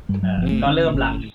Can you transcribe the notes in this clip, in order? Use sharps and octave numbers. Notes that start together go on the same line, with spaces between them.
G2 G3
F#3
G1 F3
A3
D3 C#4
G1 C#4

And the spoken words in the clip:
ก็เริ่มหลัง